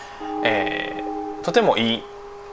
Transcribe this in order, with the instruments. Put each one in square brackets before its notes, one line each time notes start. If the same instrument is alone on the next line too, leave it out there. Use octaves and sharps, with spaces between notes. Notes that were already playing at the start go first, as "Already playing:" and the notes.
[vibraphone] D#4 G#4 G5 G#5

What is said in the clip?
えー、とてもいい